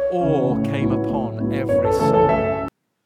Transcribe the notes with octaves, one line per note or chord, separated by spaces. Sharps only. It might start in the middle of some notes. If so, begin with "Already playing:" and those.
Already playing: C#5
C#3 E3 C#4
A2
F#3 B3 E4
A2
F#3 B3 E4
F#2 C#5
B4
A4
C#3 E3 A3 A4
A4
F#2 E5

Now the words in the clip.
awe came upon every soul.